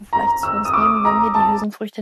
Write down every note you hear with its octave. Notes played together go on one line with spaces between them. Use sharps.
A#5
E6
D#6
D6
A#5
A5